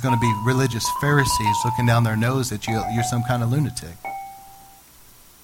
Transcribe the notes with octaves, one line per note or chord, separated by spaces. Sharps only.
A#5
B5
B5
C6
C6
B5
B5
A#5
A5
G5
F#5
F#5
G5